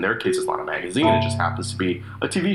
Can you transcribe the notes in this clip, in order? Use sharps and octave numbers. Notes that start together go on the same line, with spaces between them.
F#4
G2 C3 A#3 E5 A5 B5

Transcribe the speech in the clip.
their case, it's not a magazine; it just happens to be a TV